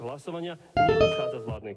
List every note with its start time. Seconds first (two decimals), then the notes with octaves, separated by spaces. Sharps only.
0.77 F5
0.89 A4
1.01 D#5